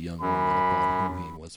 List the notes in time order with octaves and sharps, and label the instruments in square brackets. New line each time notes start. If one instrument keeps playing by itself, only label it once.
[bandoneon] F#2 [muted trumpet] B5